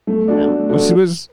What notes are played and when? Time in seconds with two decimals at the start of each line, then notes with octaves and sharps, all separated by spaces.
0.07 A3
0.28 D4 F#4 A4
0.48 A3
0.69 D4 F#4 A4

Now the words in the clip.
no. Well, she was.